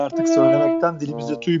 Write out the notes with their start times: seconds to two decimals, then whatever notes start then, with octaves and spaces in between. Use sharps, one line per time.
0.12 E4
1.07 A#2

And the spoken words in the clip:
artık söylemekten dilimizde tüy